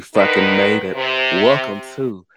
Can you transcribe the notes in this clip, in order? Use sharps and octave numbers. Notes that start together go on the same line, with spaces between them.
D3 D#3 D#4 A#4 B4
C3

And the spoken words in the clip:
fucking made it. Welcome to